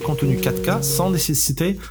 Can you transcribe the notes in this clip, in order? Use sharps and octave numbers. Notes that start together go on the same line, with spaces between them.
A#4
F#3
A#4
C#3
A#4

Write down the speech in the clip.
contenu 4K sans nécessiter